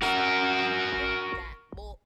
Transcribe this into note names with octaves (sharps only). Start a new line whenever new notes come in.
F#4 A#4